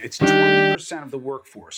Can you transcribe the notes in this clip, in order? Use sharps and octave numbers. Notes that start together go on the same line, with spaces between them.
D#3 G3 D4 G4